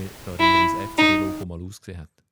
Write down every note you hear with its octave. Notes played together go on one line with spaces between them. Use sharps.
E4
D#4